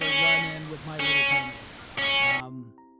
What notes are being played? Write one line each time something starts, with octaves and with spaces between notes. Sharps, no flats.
C#4
C#4
C#4